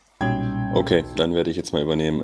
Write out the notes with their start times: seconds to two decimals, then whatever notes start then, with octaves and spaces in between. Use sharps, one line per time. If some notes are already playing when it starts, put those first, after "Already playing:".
0.21 B1 A#2 G3 C#4 G5 G#6